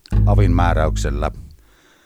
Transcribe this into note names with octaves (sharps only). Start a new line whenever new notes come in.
G#1 E3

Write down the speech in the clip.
avin määräyksellä.